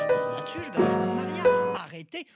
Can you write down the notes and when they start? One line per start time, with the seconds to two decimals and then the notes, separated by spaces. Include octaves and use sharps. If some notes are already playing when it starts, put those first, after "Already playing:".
Already playing: D#3 D5 D#5
0.09 B4
0.77 G#2 F#3 A#3
1.45 B4